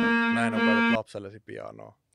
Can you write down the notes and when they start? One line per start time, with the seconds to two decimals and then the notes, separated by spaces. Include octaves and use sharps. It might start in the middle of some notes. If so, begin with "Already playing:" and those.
Already playing: A#3
0.54 A#3